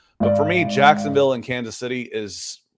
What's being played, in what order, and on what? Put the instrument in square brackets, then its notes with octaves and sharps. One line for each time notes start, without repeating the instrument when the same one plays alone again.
[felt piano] G#1 D5